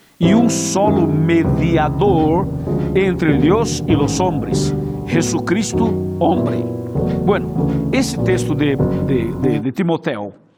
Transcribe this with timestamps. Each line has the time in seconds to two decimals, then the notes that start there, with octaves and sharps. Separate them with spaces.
0.22 G#2 E3 G3 C4 E4
0.83 F#2 D#3 G#3 C#4 E4
1.45 C#2 C3 E3 G#3
2.06 F1 D#2 C#3
2.67 D2 C#3 F3 G#3
3.28 E1 D#2 D3 G3 A#3
3.89 A1 G#2 D#3 G#3 C#4
4.51 E1 D2 D3 G3
5.11 A2 F#3 B3
5.73 F#2 D#3 F#3
6.34 A#2 F#3 B3 E4
6.95 F#1 E2 B2 F#3 A3
7.56 D2 C#3 E3 A3
8.17 A#1 A#2 F#3 B3
8.79 F#1 F2 C#3 F#3
9.43 D3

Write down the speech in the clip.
e um solo mediador entre Deus e os homens, Jesucristo, homem. Bueno, esse texto de, de, de, de Timoteo